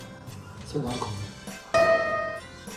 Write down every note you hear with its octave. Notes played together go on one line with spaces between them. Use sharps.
D#5 E5